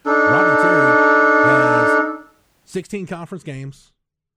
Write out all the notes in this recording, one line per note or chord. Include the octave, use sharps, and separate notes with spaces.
D4 D#4 A4